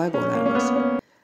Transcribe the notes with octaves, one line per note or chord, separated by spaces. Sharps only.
C#4
A#3
C#4
B3
C#4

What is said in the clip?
aeg olemas.